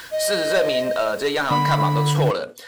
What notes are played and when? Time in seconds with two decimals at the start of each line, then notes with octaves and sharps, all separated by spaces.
0.12 D#5
1.50 D3 B5
1.79 B5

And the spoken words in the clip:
事实证明，呃，这些央行看法都错了。